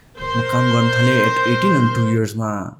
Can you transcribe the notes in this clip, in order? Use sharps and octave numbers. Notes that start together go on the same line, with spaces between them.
A#4 C5